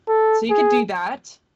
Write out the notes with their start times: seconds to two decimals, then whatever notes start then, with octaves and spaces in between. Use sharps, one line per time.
0.08 A4
0.50 G#4